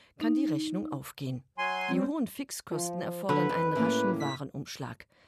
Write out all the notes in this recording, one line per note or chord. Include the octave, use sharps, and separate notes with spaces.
D#4
F#3 G#5 C6
G3 C4 C#4
F3
D3 B4
F2
A2 A#3 C#4
B6